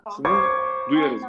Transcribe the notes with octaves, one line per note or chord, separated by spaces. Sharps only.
C5 B5 C#6 D6 G#6